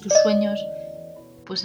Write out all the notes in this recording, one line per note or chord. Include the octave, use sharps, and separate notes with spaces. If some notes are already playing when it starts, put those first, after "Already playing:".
D5 D#5